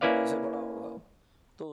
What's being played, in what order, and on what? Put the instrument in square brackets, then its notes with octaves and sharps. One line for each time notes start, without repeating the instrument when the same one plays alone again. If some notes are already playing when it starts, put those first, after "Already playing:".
[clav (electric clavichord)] A#3 C#4 E4 B4 D5 F5